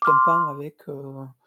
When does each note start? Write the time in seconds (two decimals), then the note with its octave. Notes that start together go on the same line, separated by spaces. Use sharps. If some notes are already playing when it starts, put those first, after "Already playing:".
0.02 D6
0.05 F6
0.07 C6